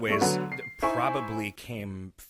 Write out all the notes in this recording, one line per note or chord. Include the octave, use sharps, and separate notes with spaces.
G3 A3 E4 C#6
D3 F#3 A3 B3 F#4 B4
C7
D#4 E4 C5 G#5 C#6